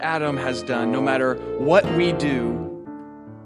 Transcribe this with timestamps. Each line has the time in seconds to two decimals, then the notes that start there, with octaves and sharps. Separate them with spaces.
0.22 F2 D#5
0.69 A2
1.26 A#1 A4
1.84 E2 F3 A#3 D4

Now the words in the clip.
Adam has done, no matter what we do,